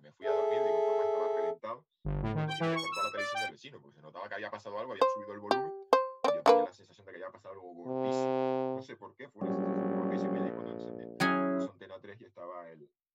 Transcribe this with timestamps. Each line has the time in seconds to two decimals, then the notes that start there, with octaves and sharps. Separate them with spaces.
0.24 G#4 A4 E5
2.05 G1
2.22 A2
2.34 D#3
2.47 G5
2.60 E3
2.75 C#6
2.92 E6
3.17 D5
3.34 G5
5.01 C5
5.51 G4
5.93 C5
6.24 C4 D5
6.46 D3 A#3 B4
7.87 C3
9.41 A#1 F#3 G3 C#4
11.20 F#3 C#4 E4 G#4